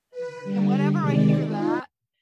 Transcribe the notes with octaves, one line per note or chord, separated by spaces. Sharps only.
B4
D3 G3
C3 D#3 G#3 D5
D#4 F4